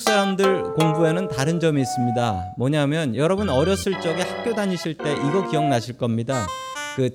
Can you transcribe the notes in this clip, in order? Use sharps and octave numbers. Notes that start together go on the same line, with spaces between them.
G4
C4 A4
G#3
F#5
F2 D6 G6
G2 F#3 E5 G#5 B5
A#3 F4 G4 C5 F#5
E4 F5
D#4
C5
D4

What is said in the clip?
사람들 공부에는 다른 점이 있습니다. 뭐냐면 여러분 어렸을 적에 학교 다니실 때 이거 기억나실 겁니다. 그